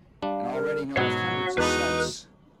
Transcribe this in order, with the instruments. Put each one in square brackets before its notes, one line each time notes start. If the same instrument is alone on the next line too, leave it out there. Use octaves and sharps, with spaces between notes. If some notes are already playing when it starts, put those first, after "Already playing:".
[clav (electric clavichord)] G3 D4 [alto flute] F5
[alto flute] A#4
[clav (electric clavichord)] G#2 B2 B3 [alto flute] F#4 [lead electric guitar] C#5 F#5
[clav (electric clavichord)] E2 G#3 A5 [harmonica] D#4 [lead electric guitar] B4